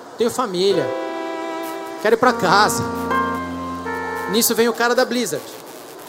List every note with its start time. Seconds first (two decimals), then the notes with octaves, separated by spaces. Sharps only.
0.70 E4 F#4 G4 B4 C5
2.28 F2 A#3
3.11 C5
3.85 A4 A#4